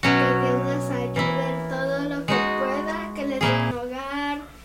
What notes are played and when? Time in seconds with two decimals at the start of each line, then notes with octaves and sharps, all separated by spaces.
0.03 B2 F#3 C#4 F#4
1.16 E3 A#3 E4
2.28 G#3 D#4 F#4
3.41 A#2 A#3 E4 G#4